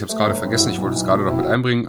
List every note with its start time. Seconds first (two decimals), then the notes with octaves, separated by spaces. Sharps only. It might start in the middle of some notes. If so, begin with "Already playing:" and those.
Already playing: G4
0.09 A3
0.27 G1
0.44 G2
0.53 E4
0.60 F#3 F#4
0.78 B1
0.84 E4
0.95 B1
1.07 D4
1.12 B2
1.29 C3 E4
1.39 F#4